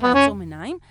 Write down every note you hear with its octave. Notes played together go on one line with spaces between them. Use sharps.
B3
C#4